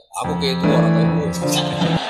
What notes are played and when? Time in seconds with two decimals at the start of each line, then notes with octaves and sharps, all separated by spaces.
0.24 F2
0.63 E3 A3 D4
1.03 F2
1.42 D3 F3
1.81 E3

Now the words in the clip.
Aku kayak itu orang kayak gue.